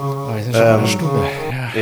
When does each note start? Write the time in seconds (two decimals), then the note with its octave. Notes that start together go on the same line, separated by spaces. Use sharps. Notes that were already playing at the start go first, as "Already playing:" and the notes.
Already playing: C#3
0.56 D#3
0.67 F#3
1.00 C#3
1.33 D#3